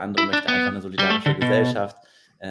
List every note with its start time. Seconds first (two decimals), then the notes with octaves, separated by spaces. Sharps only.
0.18 E4
0.33 D4
0.48 B3
0.99 G3
1.10 A3
1.26 D3
1.42 B2